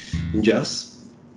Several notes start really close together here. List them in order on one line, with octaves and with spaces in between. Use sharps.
E2 C#3 G#2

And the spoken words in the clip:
em jazz.